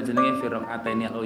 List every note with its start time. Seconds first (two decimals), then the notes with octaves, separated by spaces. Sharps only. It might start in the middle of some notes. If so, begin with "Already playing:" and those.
0.17 C5 D5 D6
0.41 E4
0.63 E4
0.87 G4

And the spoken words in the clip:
jenenge? Fi rakaataini al